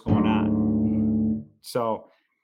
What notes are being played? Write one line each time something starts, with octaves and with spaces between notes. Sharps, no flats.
D2 G#2 F#3